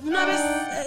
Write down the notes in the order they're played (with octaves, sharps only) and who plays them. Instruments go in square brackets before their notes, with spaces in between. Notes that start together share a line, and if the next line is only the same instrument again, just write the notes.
[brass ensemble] D4 D#4 D5 [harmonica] F#5 G5